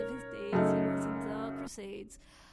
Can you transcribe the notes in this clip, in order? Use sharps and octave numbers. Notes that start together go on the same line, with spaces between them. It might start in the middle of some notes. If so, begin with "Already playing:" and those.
Already playing: A#4 C#5
F#2 C#3 A3 D#4